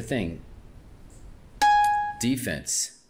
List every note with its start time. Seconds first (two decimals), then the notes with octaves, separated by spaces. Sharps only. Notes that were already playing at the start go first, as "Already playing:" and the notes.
1.62 G#5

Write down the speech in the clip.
thing defense,